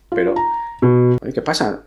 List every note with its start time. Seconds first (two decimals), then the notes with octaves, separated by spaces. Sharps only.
0.12 F4
0.36 A#5
0.82 B2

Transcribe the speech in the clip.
Pero, oye, ¿qué pasa?